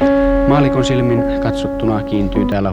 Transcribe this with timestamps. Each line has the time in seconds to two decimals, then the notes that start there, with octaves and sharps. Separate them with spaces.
0.01 C#4
1.17 C#4
2.35 B3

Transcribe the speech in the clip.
Maalikon silmin katsottuna kiintyy täällä